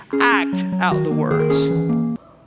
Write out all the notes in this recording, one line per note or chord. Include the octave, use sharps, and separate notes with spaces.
C#4 G#4
C#4
F#3
F#3
D#3 F#4
A#3
D#3 G#4
A#4
C#4 G#4
E3
A#3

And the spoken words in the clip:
act out the words.